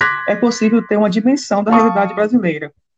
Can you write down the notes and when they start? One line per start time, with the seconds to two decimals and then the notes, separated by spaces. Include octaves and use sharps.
0.01 C6 D6 F#6 G#6 A#6 B6
1.70 F5 A5 C#6 D#6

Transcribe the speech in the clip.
é possível ter uma dimensão da realidade brasileira